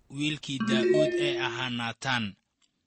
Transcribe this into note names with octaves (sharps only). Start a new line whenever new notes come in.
A3
F4
F#4
D#5
F4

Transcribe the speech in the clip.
wiilkii daa'uud ee ahaa natan